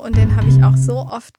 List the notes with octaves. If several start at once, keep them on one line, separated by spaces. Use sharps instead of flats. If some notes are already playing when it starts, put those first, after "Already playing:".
G#2
C3